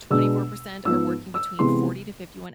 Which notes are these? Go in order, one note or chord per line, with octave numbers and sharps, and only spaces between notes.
B2 G#3 B3 D4 E6
G#2 F3 B3 E6
E6
C3 E3 G#3 B3 C6